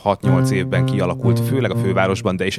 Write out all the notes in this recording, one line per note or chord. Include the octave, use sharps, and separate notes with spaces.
C3
C3
A#2
A#2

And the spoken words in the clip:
6-8 évben kialakult, főleg a fővárosban, de és